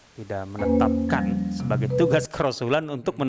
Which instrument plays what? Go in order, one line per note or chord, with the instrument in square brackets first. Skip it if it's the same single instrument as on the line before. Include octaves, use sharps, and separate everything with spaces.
[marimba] E2 A#3 C#4 B4 C5 G#5
F3 G3
C3
B4